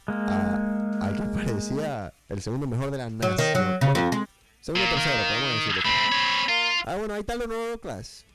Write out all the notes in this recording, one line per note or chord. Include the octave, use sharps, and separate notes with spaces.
G#3 A#3
F#3
D#3
F#3
C#3
F2
G#3
A#2 A#3
D#3
A3 C4 B5
C4 C#5
A#3 F4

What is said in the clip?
A, al que parecía el segundo mejor de la nación. Bueno, segundo o tercero, pues vamos a decirlo, pues. Ah, bueno, ahí está el honor class.